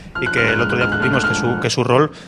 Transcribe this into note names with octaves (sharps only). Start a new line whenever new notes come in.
F3 F6
F#6
F6
G#2 F#6
F6
G#2 F#6
F6
F#6
A3 F6
F#6
F3 F6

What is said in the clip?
y que el otro día pues vimos que su, que su rol